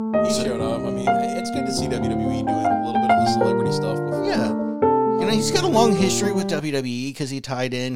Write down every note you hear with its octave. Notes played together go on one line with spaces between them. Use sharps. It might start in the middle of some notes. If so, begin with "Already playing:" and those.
Already playing: A3
D#2 D#5
D#2
C2
G3
A#3 F5
A#3
C3
D2
A2
C4
D#4 G5
F5
A3 G5
A3 G5
F5
A#2
G5
G3 A#4
D3
F4
D4
A3
D4
C3 A4
A3
D3
D3
G3 G4
A#2
G3